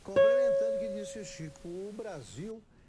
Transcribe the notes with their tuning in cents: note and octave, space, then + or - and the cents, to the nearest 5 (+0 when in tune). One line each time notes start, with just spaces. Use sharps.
C#5 -15